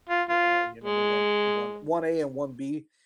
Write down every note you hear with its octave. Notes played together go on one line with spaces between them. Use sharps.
F4
F4
G#3